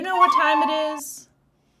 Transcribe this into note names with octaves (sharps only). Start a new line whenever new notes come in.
A#5
C#6
D6
C6
A5